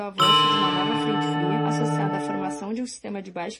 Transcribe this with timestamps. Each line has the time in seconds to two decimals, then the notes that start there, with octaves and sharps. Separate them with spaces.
0.20 D3 D#3 A4 C6 E6 F#7